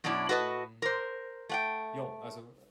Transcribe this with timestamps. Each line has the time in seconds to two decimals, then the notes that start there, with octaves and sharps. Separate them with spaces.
0.04 F#2 B2 C#4 D4 E4
0.29 F#4 A4 B4 D#5
0.82 A#4 C5
1.49 A3 F#5 G5